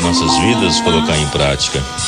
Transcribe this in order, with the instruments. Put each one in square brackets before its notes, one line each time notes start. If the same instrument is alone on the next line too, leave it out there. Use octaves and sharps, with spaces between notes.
[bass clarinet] C4 [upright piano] A#5
[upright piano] C6
G5 A#5
[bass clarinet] A#3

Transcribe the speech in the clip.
nossas vidas, colocar em prática.